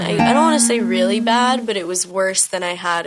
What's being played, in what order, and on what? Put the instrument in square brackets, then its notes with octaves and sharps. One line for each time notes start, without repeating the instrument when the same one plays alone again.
[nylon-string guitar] A#3 G5 A5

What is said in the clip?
I, I don't want to say really bad, but it was worse than I had